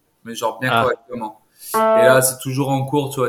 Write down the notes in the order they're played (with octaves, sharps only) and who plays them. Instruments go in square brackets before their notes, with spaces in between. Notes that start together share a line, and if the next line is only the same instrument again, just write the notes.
[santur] A3 [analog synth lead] E5